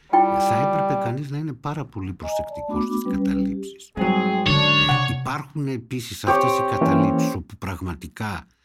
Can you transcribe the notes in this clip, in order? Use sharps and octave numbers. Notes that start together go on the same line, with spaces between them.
G3 E4 F4 G5
D#5 G#5 A#5
D5 A5
A3 B3 D4 F#4 B5 D6
G3 C#4 B4
G4
G#2 F#3 G3 C4 G#4
D3 C#4 D4 C#5
C3 F#5
C4 G4 C#5
E3 A#3 C#4